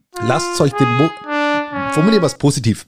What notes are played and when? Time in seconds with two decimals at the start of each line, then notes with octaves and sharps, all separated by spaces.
0.15 F4
0.73 G#4
1.27 D4
1.73 C#4